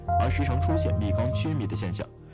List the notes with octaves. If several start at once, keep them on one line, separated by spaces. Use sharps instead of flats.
F2 F5
G1
F2
D#3 D#5
G#2
G#2
G#2
G#2
G#2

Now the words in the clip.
而时常出现米缸缺米的现象，